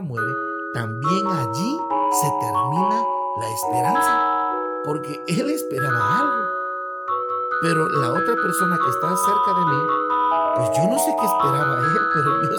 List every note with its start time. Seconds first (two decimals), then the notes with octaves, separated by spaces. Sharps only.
0.17 E4 G#4 C#5 D#6 F#6
1.04 E4 A#4 C#5 C#6 E6
1.25 A#5 C#6
1.79 A#5
1.90 D#4 G#4 C#5 G#5 B5
2.11 F#5 A#5
2.55 A#5 C#6
2.76 F#4 C#5 G#5 B5
3.63 D#4 A#4 C#5 F#5 A#5
3.73 F#5 A#5
3.84 G#5 B5
3.95 E6 G#6
4.06 E6 G#6
4.49 D#4 F#4 B4
5.36 D#4 F#4 B4
5.78 E6 G#6
5.89 D#6 F#6
6.00 B5 D#6
6.10 D#6 F#6
6.21 F#4 C#5
7.08 F#4 B4 C#6 E6
7.29 C#6 E6
7.51 D#6 F#6
7.72 D#6 F#6
7.94 E4 B4 C#6 E6
8.15 E6 G#6
8.37 D#6 F#6
8.59 D#6 F#6
8.80 F#4 A#4 C#5 C#6 E6
8.94 C#6
9.02 B5 D#6
9.23 B5 D#6
9.45 B5 D#6
9.66 D#4 G#4 B4 D#6 F#6
9.88 C#6 E6
10.10 B5 D#6
10.31 E5 G#5
10.45 D#5
10.53 D#4 A#4 C#5 E5
10.75 E5 G#5
10.96 F#5 A#5
11.18 B5 D#6
11.40 E4 B4 C#6 E6
11.60 D#6 F#6
11.82 E6 G#6
11.97 D#6 F#6
12.11 E6 G#6
12.26 E4 A#4 C#5 C#6 E6